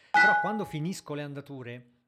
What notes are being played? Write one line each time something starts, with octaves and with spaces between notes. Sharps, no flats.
G#5 F#6 B6